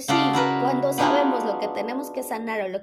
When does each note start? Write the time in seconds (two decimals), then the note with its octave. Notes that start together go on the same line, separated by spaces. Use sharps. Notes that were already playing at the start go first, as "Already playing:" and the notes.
0.08 C#3 F4 F#4 A4 D5 F5
0.33 E4 F#4 A#4 B4
0.98 B3 D4 D#4 F4 F#4 G#4